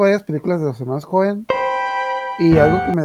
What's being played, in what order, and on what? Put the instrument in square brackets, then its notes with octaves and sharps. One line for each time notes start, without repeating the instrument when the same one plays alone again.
[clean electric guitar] C5 [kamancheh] G5 B5
[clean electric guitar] D#2 G#2 A3 [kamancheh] G4 F#5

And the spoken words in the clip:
varias películas de los hermanos Cohen y algo que me